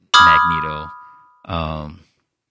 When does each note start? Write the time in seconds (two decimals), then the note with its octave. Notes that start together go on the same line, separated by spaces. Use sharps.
0.14 B5 D6 D#6 F6 G#6